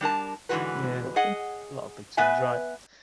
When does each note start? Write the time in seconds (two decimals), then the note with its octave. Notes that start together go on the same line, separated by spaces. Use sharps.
0.01 G3 D4 A#4 A5
0.49 G#2 D3 E3 G#3 F#4 B4
1.16 G#4 D#5 F#5
2.17 B3 B4 E5 G#5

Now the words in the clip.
Yeah. Interesting. A lot of big teams. Right.